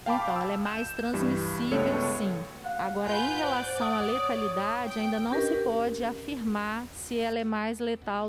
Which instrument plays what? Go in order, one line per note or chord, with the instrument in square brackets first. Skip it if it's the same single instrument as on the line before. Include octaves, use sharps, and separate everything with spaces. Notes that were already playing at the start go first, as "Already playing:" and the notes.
[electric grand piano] F5 G5 A5 B5 D6
A5 E6
G6 E7
G2 E3 G3
C#2 G2 A3 B3 A4 C#5
[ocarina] F5 [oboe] F#5
[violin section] F4 B4 G6 [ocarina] G#5
[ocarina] C5 [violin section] D5
[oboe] F#5 [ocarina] D#6
[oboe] C#5
[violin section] G5
[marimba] C#4 D4 G4 A#4 B4 D#5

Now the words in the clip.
Então, ela é mais transmissível, sim. Agora, em relação à letalidade, ainda não se pode afirmar se ela é mais letal